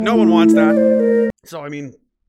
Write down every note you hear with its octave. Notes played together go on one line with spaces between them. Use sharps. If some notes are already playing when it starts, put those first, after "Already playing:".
Already playing: A3
F4
E4
D5
D5
C5
A#4